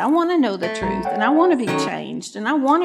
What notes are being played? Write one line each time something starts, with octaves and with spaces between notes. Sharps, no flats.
A3
A#1 G3 A#5
C#5 F#5 G5
D#3 F#3 C#4 A4 C#5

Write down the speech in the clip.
I want to know the truth, and I want to be changed, and I want